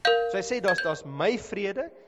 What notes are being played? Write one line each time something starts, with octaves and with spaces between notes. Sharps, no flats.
A#4 F5 G6
G#6
G6